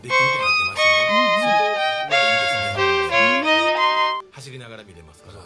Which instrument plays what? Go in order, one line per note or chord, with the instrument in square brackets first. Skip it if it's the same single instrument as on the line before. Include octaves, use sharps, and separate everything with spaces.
[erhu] C5 [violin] C#6
[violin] D#6
[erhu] D#5 [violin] C#6
[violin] C6
G#5
G5
[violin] C#5 [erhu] F5
[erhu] G4 [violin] C5
[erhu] F4 [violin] C#5
[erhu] D#4 [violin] D#5
[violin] C6